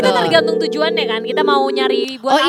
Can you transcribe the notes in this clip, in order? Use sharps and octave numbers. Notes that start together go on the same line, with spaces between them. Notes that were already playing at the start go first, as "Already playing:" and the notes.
Already playing: F#3 A3 D4 F#4 A#4 B4
A#4
A4
G4
B3 D4 F#4 G#4
G#4
A#4